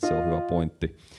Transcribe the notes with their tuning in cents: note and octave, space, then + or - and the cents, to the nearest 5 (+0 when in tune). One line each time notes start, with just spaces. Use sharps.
F4 +0 D#5 -20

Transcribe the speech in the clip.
se on hyvä pointti.